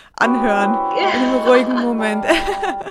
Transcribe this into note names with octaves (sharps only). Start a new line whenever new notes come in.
B3 C#4 F#4 G4
E4 C5
G#3 A#3
C#6
G3 F5 A5